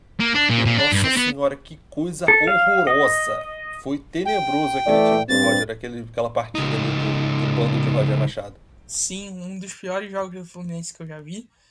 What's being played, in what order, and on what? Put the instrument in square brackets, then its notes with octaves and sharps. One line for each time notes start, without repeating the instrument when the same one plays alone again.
[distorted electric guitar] A#3
D4
A#2
A#2
D4
G2
C4
B3
[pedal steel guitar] A4
F5
D#5
[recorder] G5
[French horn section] E3 A3 D5
[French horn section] G2 C4 [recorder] A6
[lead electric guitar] C#2 D#4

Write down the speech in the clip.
Porque, nossa senhora, que coisa horrorosa! Foi tenebroso aquele time do Roger, aquele, aquela partida ali do, do bando de Roger Machado. Sim, um dos piores jogos do Fluminense que eu já vi.